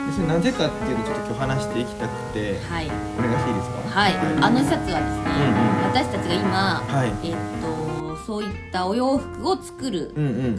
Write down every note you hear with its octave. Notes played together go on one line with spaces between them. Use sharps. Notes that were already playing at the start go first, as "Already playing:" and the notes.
Already playing: C#4
B3
B3
G#3
A3
A3
G#3
G#3
G#3
G#3
B2
G#2
A2
B2
F#3
D#3
C#3
G#2
G#2
F#2
G#2
B2
A2
B2
G#2
G#2
A2
B2
A2
G#2
G#2
B2
D#3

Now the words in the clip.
でそれなぜかっていうのをちょっと今日話していきたくてはい。お願いしていいですか？はい、はい、あのシャツはですね、うんうん。私たちが今、はい。えっとそういったお洋服を作るうんうん。